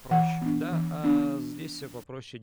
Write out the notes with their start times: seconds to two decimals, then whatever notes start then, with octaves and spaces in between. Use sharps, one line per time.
0.11 E3 F#5
0.42 B3 D4
0.72 E3
1.03 B3 D4